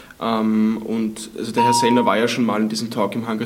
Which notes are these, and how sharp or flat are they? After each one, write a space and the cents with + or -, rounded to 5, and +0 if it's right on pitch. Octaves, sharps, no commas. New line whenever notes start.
A#5 +20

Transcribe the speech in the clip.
Ähm, und also der Herr Sellner war ja schon mal in diesem Talk im Hangar